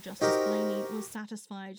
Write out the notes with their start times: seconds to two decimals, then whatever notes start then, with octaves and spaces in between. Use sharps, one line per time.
0.21 D#4 F#4 G4 A#4 C5